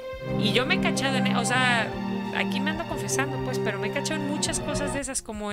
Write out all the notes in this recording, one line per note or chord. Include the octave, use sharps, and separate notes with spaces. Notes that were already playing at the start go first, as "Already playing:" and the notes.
Already playing: C5
C3 D#3 G3
G5
A#2 A5
G3
A#5
C3 G3
A#5
A5
A#2 F#3
D#5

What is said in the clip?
Y yo me he cachado en, o sea, aquí me ando confesando, pues, pero me he cachado en muchas cosas de esas como